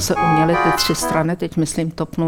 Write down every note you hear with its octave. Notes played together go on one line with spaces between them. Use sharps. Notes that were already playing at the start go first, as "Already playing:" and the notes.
A2 G#4 G#5 C#6
F4 F#4 G#4 D5 G5 B5
C6 E6 F#6
B3 E4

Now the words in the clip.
se uměly, ty tři strany, teď myslím TOP